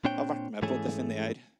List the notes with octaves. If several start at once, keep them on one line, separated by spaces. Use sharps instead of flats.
A#2 C4 D4 C#5 G5
G#2 E3 A3 C#4 G#4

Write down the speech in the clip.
har vært med på å definere